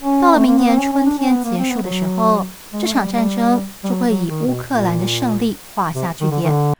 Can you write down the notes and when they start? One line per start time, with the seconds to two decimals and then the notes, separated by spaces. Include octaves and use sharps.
0.02 C#4
0.36 A3
0.47 A#3
0.58 B3
0.68 C4
0.80 C#4
0.92 C#4
1.05 D4
1.18 C#4
1.30 B3
1.44 A#3
1.57 C4
1.69 B3
1.83 F#3
2.73 G#3
2.83 A3
2.93 G#3
3.02 G3
3.12 G3
3.84 G3
3.90 F#3
4.09 F#3
4.28 D#3
4.46 B2
4.66 A#2
5.95 C3
6.21 D#3
6.31 D3
6.44 D#3
6.50 D3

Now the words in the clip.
到了明年春天结束的时候。这场战争就会以乌克兰的胜利画下句点，